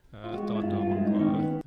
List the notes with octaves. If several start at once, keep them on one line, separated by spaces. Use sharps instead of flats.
F4
G#3 F#4
E4
G2 F4
F4
G#3 E4
D#4
C4
D#3 C#4
B3